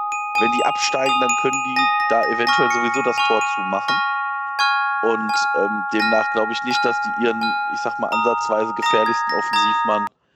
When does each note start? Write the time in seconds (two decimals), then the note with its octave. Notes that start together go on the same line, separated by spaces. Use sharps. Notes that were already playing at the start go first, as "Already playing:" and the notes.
Already playing: G#5 D#6
0.12 D#7
0.35 G#5 D#6 D#7
0.59 F7
0.82 D#7
1.06 G#5 D#6 F7
1.29 D#7
1.53 D#7
1.76 G#5 D#6 A#6
2.00 A#6
2.23 A#6
2.47 G#5 C#6 F6 A#6
2.70 C#7
2.94 D#7
3.18 G#5 C#6 F6 F7
3.41 D#7
3.88 G#5 C#6 F6 A#6
4.59 G#5 C#6 F6 G#6
5.29 G#5 F6
6.00 G#5 F6 A#6
6.71 G#5 F6
7.41 G#5 F6
8.12 A#5 D#6
8.82 A#5 D#6 A#6
9.06 G#6
9.29 A#6
9.53 A#5 D#6 G#6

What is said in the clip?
wenn die absteigen, dann können die da eventuell sowieso das Tor zumachen. Und ähm, demnach glaube ich nicht, dass die ihren, ich sag mal, ansatzweise gefährlichsten Offensivmann